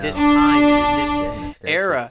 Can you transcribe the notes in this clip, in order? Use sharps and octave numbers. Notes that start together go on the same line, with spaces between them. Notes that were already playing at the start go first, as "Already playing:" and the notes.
D4